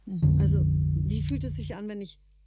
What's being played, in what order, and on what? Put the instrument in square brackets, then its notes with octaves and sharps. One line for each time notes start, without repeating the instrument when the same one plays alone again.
[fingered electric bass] F1 A#1 F2 D3